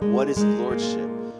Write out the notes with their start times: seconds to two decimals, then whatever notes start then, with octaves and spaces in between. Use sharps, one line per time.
0.02 G#3
0.37 G#3
0.71 A#3